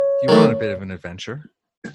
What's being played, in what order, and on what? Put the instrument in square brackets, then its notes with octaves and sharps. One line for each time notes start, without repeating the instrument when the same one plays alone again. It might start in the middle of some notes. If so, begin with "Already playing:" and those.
Already playing: [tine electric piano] C#5
[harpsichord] D#3 F#3 A3